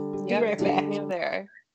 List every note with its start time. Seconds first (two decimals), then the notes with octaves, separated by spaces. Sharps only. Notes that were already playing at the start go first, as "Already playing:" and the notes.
Already playing: D3 G3
0.13 G4
0.59 D3 G3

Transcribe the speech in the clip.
Yep, right take back. me over there.